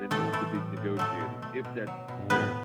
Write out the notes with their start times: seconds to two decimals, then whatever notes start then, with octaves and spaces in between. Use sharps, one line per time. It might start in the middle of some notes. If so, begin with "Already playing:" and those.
Already playing: B3 B4
0.11 A2 A3 A4
0.32 E3 A3 A4
0.55 A2
0.77 A2
0.97 F#3 A3 A4
1.21 B2
1.42 A3
1.65 B2
1.87 F#3
2.08 B2
2.30 A2 B3 B4